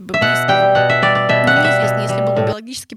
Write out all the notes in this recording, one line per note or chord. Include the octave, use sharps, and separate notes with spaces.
E5
B2 F#5
G3 G5
B2 F#5
E5
G3 D5
D5
B2 E5
F#5
G3
E5
B2
G3
A2